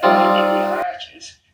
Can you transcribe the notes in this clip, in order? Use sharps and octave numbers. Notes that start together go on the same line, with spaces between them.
G3 C4 D#4 F4